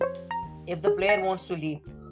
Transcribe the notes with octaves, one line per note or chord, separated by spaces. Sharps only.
C5 C#5
A#5
G#4
G#5 A#6 C#7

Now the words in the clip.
if the player wants to leave